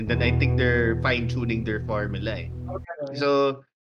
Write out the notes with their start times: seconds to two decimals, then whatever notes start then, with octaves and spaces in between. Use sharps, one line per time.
0.07 E2 B2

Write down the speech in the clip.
And then I think they're fine-tuning their formula eh. So,